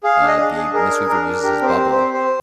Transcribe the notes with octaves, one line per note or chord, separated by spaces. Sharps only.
G#4 F5
D4
D#5
D4
G#4
G#4 A#4
D4
D4 A#4
D4
G4 A#4
C4
C5
G4
C5
C4
C4 C5